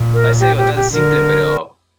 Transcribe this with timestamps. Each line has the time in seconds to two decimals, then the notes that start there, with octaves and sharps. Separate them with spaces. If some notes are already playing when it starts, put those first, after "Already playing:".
Already playing: A#2
0.14 A#4
0.40 G4
0.58 G4
0.76 G4
0.93 D3 A#4